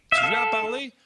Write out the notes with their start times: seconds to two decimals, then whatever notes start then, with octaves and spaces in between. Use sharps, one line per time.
0.12 E5
0.18 F5
0.23 A4